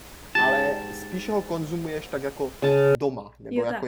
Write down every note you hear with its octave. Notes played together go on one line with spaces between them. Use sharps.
G#2 G4 A5
C#3 A5